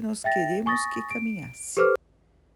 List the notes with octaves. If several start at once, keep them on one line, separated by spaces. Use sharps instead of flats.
E5 G5 A6 A#6
G#5 C#6 D#6 A6 A#6
D7
G4 A4 B4 C5 D6 F6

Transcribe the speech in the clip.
nós queremos que caminhasse.